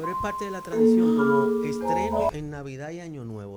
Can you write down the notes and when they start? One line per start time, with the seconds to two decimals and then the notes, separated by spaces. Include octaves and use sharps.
0.04 C6
0.72 A#3 A4
1.17 G#4 A4 B5 D6 F6
1.81 E2 C5 G#5 A#5
2.12 D5 E5 B5